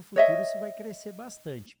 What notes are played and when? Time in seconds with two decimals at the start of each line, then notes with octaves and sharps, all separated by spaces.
0.16 C#5 D#5 E5